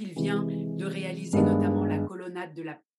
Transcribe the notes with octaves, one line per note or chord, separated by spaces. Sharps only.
C3 E3 G#3
G2 D#3 G#3 B3 D4